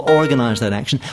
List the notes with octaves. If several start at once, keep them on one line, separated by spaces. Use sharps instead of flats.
A#4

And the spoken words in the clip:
organize that action?